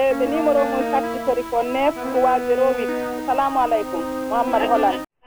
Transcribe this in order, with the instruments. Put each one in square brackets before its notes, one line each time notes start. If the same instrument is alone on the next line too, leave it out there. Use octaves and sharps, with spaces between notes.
[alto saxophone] A#3 [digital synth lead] C#4
[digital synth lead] D#4
D4
D4
D#4
E4
[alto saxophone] B3
C4
B3
[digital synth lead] D#4
[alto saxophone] C4
[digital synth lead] E4
D#4
D4
D#4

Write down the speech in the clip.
eh, ɓe numéro mum sakkitori ko neuf trois zéro huit. Assalamu aleykum mouhammad holan